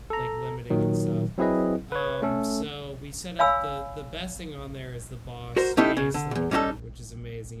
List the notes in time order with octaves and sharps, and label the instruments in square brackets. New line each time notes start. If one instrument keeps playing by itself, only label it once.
[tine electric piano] A4 A#5
A#2 D#3 F#3
F#3 C4 E4 G#4 B4 D#5
B4 C#5
A3 C#4 A4
[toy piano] C#5 F5 G#5 B5 E6
[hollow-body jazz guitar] F#4 A#4 C5
A3 C#4 D#4 E4 G4
C#3
D3
B1 E2
G3 C#4 D#4 F#4 A4